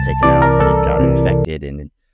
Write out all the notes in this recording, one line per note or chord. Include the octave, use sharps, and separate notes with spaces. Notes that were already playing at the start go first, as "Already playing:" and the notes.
Already playing: C2 A5
C3 E3 D5
A#4
C2 A4
C3 E3